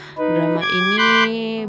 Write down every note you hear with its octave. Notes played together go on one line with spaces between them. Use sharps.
D#4 B4
D6 G#6
B5 C6 D6 F#6 G6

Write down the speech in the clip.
Drama ini